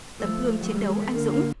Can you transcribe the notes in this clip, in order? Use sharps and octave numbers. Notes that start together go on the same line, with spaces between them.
F3 A3
F#3
E3
G3
G#3
A3
D3 A#3
A#3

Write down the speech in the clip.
tấm gương chiến đấu anh dũng,